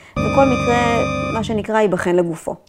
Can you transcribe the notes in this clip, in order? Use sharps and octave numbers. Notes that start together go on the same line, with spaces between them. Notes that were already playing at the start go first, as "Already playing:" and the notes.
D2 G2 D#3 C4 D5 D6 D#6